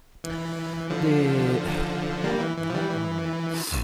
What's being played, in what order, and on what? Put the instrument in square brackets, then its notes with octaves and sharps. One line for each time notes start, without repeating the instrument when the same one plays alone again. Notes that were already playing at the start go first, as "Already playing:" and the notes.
[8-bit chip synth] E3
D3 F3
G3 A#3
E3
E3
F3
E3 G3
E3